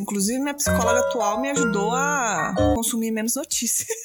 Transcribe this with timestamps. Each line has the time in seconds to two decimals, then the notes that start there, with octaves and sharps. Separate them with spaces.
0.66 F2 F#3 D#5 G6
0.84 C#5 D#5 B5 F6
1.20 E5 G#5 C6
1.56 F3 A#4 F6
2.37 C#6 D6 A#6
2.56 D2 G#2 D4 C5 D#5 F#5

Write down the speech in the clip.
Inclusive, minha psicóloga atual me ajudou a consumir menos notícias,